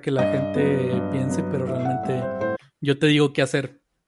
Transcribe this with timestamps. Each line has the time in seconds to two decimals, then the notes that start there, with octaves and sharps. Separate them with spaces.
0.19 G2 D#5
0.55 F#3 B3
0.93 G2
1.30 F#3 B3
1.66 A2 E5
1.85 F#5
2.03 G3 C4 E5
2.22 C5
2.40 A2 C5